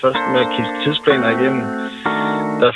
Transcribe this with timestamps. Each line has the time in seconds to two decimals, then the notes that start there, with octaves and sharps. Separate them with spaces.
0.15 A#3 D4 A4 C5
1.10 A3 C4 F#4
2.06 D#3 A3 D4 F#4 A#4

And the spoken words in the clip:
først med at kigge tidsplaner igennem, der